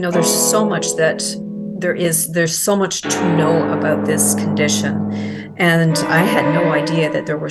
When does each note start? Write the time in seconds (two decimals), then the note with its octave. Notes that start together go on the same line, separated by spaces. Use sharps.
0.12 E3 F3 G#3 B3 C#5
3.05 G#2 D3
5.89 D#3 F#3 D4 D#4 B4 C5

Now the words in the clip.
know, there's so much that there is, there's so much to know about this condition. And I had no idea that there were